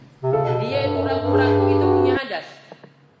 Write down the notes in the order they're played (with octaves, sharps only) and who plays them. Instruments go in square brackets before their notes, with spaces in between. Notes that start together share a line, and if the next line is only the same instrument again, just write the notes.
[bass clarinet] C3
[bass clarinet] C#3 [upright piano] A4
[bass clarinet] B2
G#2
G2
F#2
G2
F#2
G2
[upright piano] G#4
G4
F#4